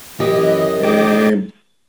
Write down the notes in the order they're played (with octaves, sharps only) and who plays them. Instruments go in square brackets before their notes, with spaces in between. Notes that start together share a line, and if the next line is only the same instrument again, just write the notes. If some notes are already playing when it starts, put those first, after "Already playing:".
[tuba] F#2 [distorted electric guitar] E3 [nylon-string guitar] G4 [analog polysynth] D#5
[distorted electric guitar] G#3 D4 [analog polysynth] D#5 G5 D6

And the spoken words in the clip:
אה,